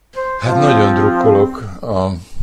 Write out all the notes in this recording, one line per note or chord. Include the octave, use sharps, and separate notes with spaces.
C5
F3 C4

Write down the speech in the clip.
Hát nagyon drukkolok a,